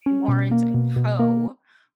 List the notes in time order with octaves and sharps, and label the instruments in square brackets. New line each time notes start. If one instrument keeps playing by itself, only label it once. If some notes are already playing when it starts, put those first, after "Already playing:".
[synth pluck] C#4
B2
A#3
B2
B2
A#3